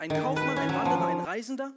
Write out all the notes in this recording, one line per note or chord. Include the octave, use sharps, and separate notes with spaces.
D#3
B4
C#4
F#3
F3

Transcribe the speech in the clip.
Ein Kaufmann, ein Wanderer, ein Reisender?